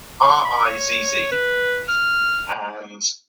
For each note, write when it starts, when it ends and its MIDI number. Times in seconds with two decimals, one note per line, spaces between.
0.45 0.65 83
0.65 1.27 73
1.31 1.83 71
1.88 2.45 89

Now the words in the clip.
R I Z Z, and